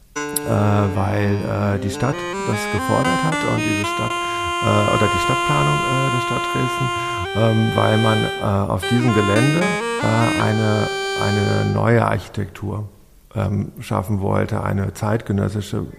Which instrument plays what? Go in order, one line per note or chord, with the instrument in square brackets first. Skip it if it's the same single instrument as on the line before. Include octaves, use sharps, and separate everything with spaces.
[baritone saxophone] D3
G#2
C3
D3
F3
G3
G#3
C4
C4
D4
D#4
F4
F4
G4
G4
D#4
F4
D#4
G#3
A#3
D4
D#4
G4